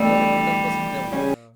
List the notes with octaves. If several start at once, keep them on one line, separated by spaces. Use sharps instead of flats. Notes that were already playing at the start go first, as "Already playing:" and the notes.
Already playing: B2 E3 G3 A3 D4
C#3 G3 C#4